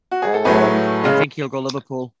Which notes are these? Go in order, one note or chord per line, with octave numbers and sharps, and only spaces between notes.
F#4
G#4
A4
A2 F#3 A3 G#4 B4
C#3 G#3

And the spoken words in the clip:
Um, I think he'll go Liverpool.